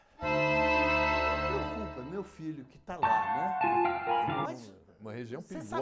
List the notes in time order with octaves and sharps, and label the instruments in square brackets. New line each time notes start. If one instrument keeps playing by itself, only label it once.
[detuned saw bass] D2 [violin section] D#4 A5 B5 [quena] C5 [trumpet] E5
[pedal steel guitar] A5 C#6 G6
F5 F#5 C6
F4 G#5 A5
F5 G5 F6
A#4 G#5 B5
D#3 F4 F5 A#5 D6